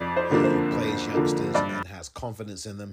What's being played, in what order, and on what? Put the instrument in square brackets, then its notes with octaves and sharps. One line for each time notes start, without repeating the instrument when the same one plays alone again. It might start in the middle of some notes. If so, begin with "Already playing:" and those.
Already playing: [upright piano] F2 D5
C5
D3 F3 A#3 D4
C5
F2
D3 F3 A#3 D4
G2 D5